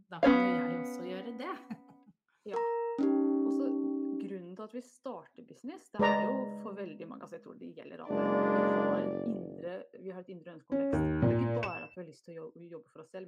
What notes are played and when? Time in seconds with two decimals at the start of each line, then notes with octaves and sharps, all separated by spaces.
0.23 B3 C#4 C#5 F5
2.54 A#4 A#5
2.98 C#4 D#4 G4
5.99 G#3 B4 D5 A#5
8.09 F#1 G#3 A#3 D4 D5
10.72 C#4
10.93 D#2
11.22 A#2
11.63 E7